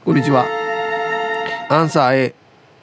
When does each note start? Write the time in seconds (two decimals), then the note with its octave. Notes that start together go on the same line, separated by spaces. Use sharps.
0.11 A4 F5 A#5